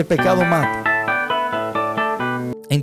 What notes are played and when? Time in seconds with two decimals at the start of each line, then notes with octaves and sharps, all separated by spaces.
0.18 B2 D5 G5
0.40 G3 D5 G5
0.63 A2 G5 B5
0.86 A2 E5 A5
1.08 B3 D5 G5
1.30 B3 B4 E5
1.53 A2 B4 E5
1.75 A2 A4 D5
1.97 A3 A4 D5
2.19 B2 G4 B4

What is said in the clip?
el pecado mata. En